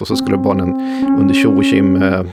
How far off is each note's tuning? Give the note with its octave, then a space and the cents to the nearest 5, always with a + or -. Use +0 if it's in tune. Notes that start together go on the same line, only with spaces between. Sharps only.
C4 +15
C#4 -20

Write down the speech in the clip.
och så skulle barnen under tjo och kim eh,